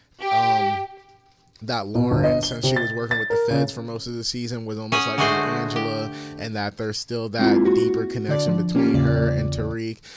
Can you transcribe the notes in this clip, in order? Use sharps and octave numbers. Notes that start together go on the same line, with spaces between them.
G4
B2
G1
D#5
G7
C3
A6
A6
A#4
C#3
C#4 G#4 C#5 F#5
D3 G#3 A3 F#4 G#4 C5
G4
G#3 A#3 C4 E4 F4
F#4
D3 D5
F3
A#3 C#4 F4 G4
E2 C#3 D5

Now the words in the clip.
um that Lauren, since she was working with the feds for most of the season, was almost like his Angela, and that there's still that deeper connection between her and Tariq.